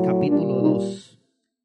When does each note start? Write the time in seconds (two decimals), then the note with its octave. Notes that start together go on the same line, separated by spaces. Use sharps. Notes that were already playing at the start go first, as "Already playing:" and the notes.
Already playing: A2 F#3
0.27 A#2 G3 D4
0.60 D#4